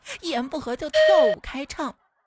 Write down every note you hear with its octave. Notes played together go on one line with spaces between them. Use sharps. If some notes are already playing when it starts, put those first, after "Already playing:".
D#5